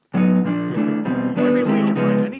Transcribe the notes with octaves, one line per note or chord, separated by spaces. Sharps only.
A2 F#3 B3 D#4
A#2 F3 A#3 D4
E3 A3 D4
E2 B2 G3 C4
D#3 G3 B3 D4
D#3 G#3 C4 E4 G4
C#3 F3 G#3 B3 D#4